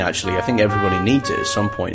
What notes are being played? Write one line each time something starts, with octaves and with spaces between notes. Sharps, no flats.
A#3
G4
C#5